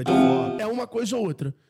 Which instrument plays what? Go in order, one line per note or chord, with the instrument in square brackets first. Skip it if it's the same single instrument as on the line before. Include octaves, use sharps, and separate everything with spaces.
[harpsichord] E2 C3 F3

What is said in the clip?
Então, é uma coisa ou outra.